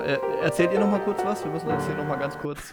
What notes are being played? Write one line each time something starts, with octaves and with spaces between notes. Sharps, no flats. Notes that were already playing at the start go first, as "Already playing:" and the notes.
Already playing: G4 A#4
C5
G4 A#4
A#4 D5
C5 D#5
F#4 A4
G4
F#4
G4
D#2 D3 F#3 A#3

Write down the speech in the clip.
Äh, erzählt ihr noch mal kurz was? Wir müssen jetzt hier noch mal ganz kurz.